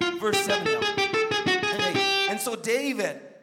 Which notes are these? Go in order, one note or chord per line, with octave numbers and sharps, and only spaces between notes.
F4
G4
G#4
A4
G#4
G4
A4
G#4
F#4
G#4
G#4
G4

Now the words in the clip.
verse 7 now and 8. And so David